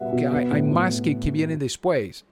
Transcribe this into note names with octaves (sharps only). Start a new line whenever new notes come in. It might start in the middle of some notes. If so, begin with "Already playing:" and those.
Already playing: B2 G3 B3 E5 F#5
B2
B3
A2
A2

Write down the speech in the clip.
Okay? Hay, más que, que, vienen después.